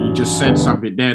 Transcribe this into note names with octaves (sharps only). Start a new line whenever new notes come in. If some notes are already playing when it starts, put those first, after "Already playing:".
Already playing: A1 G2 F#3
E1 D2 D3 G3 B3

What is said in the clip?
You just said something there.